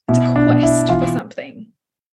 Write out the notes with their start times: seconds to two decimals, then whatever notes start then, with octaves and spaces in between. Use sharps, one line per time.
0.09 B2 E4
0.36 D4
0.49 B2
0.63 E4
0.89 E3 F4